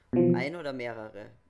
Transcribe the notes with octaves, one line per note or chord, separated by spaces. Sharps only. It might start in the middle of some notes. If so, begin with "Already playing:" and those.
B2 E3 F3